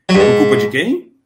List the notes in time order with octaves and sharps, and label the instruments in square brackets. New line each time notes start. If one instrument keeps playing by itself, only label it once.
[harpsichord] F#3
G2
G#2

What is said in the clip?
Por culpa de quem?